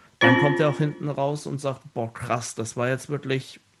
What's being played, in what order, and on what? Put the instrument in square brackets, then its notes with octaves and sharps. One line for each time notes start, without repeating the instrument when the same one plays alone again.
[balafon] C4 C#4 F4 C5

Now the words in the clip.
dann kommt er auch hinten raus und sagt, boah, krass, das war jetzt wirklich